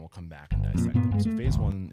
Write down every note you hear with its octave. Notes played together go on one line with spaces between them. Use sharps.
G1
F2 A#2
G2 A#2 B3
G2 G#3
A3
D#1 G#1 C#2